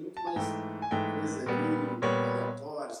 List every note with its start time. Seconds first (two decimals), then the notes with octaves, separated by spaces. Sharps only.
0.17 A5
0.27 G#5
0.36 G#2 E3 A3 G5
0.82 G#5
0.91 G#2 E3 A3 G5
1.46 A#2 G3 B3
2.02 A#2 G3 B3 C#5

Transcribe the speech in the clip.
muito mais coisas ali aleatórias,